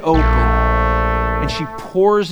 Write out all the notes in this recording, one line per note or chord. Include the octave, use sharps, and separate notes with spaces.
A#1 A3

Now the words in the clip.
open and she pours